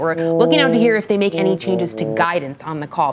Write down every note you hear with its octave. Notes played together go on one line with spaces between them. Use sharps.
E3
E3
A#2
A2